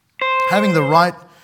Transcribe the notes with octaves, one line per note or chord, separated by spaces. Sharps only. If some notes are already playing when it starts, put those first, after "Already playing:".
C5